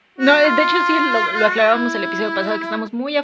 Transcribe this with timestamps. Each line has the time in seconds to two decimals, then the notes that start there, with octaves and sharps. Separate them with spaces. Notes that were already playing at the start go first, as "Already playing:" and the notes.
0.18 F#4
0.45 F4
1.48 F#4
1.73 E4